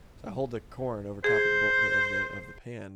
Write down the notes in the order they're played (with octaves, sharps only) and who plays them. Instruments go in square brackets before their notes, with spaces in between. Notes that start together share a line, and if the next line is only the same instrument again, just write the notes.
[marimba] G#4 [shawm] C5